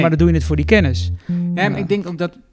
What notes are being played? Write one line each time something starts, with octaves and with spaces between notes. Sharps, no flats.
D#2
F2
F3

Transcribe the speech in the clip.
maar dan doe je het voor die kennis. Ja, ik denk ook dat